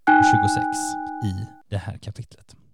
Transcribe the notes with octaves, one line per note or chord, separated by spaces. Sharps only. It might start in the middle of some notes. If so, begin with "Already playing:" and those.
D#4 G5 G#5 F#6